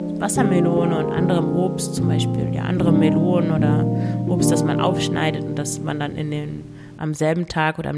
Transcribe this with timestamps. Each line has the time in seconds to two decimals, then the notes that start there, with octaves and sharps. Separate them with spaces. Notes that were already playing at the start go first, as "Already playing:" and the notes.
Already playing: F3 G#3 D4
0.36 D3 G#3 C4 G4
0.56 F4
0.77 G#4
0.97 A#4
1.17 D3 F3 C4 G#4
1.97 A#2 F3 C4
2.77 C3 D#3 G3 C4 D#4
2.86 D4
2.96 D#4
3.59 A#2 F3 A#3 D4
4.27 F4
4.39 D#3 A#3 D4 G4
4.79 G4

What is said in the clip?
Wassermelone und anderem Obst, zum Beispiel ja andere Melonen oder Obst, das man aufschneidet und das man dann in den am selben Tag oder am